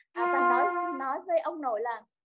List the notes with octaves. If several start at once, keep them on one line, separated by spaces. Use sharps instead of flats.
F4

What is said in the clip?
Uh, và nói nói với ông nội là